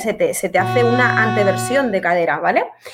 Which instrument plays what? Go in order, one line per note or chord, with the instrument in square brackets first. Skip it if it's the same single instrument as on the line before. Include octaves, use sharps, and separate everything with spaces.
[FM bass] A#2 [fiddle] F#4